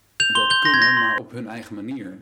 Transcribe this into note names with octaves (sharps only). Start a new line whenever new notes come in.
G6 F7
C6 G7
G6 G7
C6 A#6
G#6
G6 A#6
C6